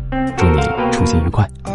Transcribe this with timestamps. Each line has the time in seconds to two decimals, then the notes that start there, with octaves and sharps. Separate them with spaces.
0.12 C4
0.38 F#4 A4 A#4 C5
0.58 F5
0.78 B2 A#3 B4 G5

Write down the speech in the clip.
祝你出行愉快。